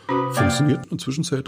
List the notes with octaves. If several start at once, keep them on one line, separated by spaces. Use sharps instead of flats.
C3 C#4 F#4 B4 B5 D6 D#6
A#3 D5 F5 G5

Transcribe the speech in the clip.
funktioniert in der Zwischenzeit.